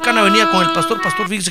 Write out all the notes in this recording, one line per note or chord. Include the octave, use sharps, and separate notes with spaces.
E4
F#4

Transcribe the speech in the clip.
cana venía con el pastor, pastor, fíjese